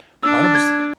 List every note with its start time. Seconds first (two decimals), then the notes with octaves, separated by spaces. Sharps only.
0.23 D4 E6
0.44 A6
0.55 G#6